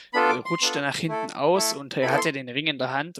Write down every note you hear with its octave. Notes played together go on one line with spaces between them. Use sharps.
B3 D4 F4 A4 B5
D6
C6
B3 D4 F4 A4
A3 E4 A4
A3 E4 A4
B3 E4 A4 B5
C6